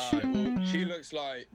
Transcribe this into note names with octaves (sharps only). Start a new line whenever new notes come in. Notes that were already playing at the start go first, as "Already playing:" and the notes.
D4
C4
G#3
B3
F#3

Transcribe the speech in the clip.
Alright, shit. well, she looks like